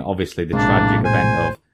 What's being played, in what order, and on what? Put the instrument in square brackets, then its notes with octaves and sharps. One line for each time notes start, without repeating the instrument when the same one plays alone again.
[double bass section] A#1 A2 [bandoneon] F#2 A#3 [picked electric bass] C3 G#3 [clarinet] D4
[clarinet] C5 [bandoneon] G#5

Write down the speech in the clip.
obviously the tragic event of